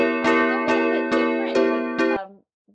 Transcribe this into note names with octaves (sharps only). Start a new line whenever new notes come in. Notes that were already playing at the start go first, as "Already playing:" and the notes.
Already playing: B3 E4 G4 A#4 C#5
B3 E4 G4 A#4 C#5
B3 E4 G4 A#4 C#5
B3 E4 G4 A#4 C#5
B3 E4 G4 C5
B3 E4 G4 C5